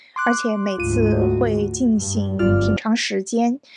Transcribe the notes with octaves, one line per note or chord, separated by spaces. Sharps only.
C6 D6 F#6
D2 G#2 F4 D#7
F#4
G2
G1 F#2 F4 D5 F6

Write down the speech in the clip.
而且每次会进行挺长时间。